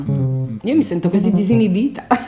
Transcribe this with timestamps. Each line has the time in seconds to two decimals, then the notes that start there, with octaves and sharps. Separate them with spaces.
0.08 C#3
0.19 C3
1.04 F3
1.14 G#3
1.24 F#3
1.33 F3
1.52 C3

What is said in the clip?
Mm, mm. Io mi sento così disinibita.